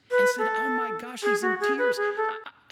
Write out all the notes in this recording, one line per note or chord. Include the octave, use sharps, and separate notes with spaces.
B4
A4
G#4
F#4
G#4
B4
G#4
A4